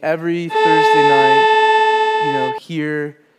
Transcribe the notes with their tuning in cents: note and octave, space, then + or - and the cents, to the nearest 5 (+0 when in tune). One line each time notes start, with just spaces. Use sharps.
A4 -30 A5 +0